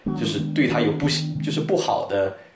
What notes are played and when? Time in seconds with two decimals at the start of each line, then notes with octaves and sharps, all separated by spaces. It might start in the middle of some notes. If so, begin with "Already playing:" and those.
0.06 D#3 G#3 B3 D4
0.38 D#3 G#3 B3 D4
0.70 D#3 B3 D4
1.03 D#3 B3 D4
1.35 C3 D#3 G#3 C4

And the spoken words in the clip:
就是对他有不就是不好的